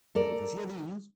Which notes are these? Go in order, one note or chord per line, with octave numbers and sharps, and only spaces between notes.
A4 A#4 D5